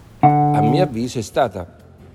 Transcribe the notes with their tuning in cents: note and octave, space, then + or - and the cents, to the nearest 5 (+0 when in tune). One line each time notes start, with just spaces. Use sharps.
D3 +0 F#5 +0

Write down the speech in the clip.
a mio avviso è stata